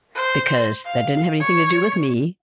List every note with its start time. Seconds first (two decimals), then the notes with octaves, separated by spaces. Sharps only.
0.16 C5
0.86 F5
1.40 C#5